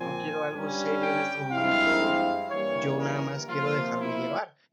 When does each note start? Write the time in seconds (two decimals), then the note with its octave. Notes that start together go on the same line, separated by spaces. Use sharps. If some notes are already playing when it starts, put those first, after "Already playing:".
Already playing: A#2 F3 C4 G#5
0.53 G2 G3 C#4
1.02 G5
1.51 G2 F3 G#3 C4 E4 F5
2.50 G2 E3 G3 A#3 C#5
3.00 A#4
3.49 C3 F3 A#3 F4
3.98 E4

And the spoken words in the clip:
no quiero algo serio en este momento. Yo nada más quiero dejarme llevar.